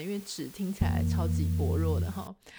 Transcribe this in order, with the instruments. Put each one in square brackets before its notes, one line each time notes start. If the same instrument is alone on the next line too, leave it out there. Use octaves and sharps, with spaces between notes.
[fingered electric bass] F2 E3 A#3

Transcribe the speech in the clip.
因为纸听起来超级薄弱的哈。”